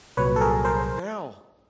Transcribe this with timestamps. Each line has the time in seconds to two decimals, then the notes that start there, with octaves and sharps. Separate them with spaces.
0.17 C2 A#2 F#3 B4 C#5
0.36 A4
0.41 G#4 A#4
0.65 A#4 C5